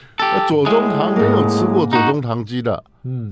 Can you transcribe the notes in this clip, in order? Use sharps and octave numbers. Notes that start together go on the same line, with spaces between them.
G4 A4
A2 G#3
G#2 A#3
D#4 F#4